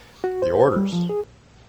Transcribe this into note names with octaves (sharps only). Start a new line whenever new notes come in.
F#4
C5
G3
F3
G#4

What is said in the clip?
the orders.